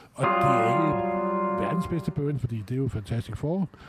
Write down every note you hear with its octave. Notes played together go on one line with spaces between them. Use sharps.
F#3 G3 F4 D#6